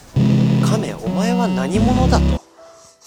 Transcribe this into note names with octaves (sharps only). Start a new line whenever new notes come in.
C3 E3 G#3
F#3
F#1 G#2 A#3
C#2 F3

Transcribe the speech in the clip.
亀、お前は何者だと。